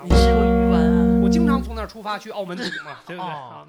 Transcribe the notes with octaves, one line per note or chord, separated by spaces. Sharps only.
C2 F#3 A#3